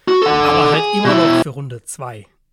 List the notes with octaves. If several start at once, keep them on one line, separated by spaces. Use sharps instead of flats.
F#4
A4 F#5
G#4
B2 E4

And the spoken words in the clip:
Mhm. Aber halt immer noch für Runde 2,